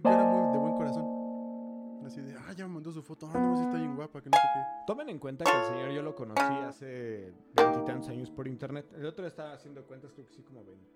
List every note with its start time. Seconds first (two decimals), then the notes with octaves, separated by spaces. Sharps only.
0.05 A#3 C5 D5 D#5 G#5 A5
3.34 B3
4.33 F5 G#5
5.46 F4 A4 C#5
6.37 C#3 C#4
7.58 D#3 A#3 G4